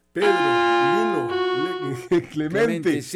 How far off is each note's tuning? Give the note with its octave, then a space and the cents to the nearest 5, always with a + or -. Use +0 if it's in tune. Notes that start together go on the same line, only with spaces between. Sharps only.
F4 +0 G#5 -35
F#4 -15 C#6 +0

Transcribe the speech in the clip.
Pedro, Lino, Clemente.